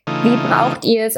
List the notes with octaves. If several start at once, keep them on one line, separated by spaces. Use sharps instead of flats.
C#3 E3 A3 D#4 F4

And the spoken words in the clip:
wie braucht ihr es?